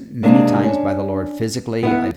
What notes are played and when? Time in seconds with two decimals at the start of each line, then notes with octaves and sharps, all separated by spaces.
0.23 C3 G#3 A#3 D4
0.64 C#4 D4
1.83 B3 E4 F#5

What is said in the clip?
many times by the Lord physically. I've